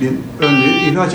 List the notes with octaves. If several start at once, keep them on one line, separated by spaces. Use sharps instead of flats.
G4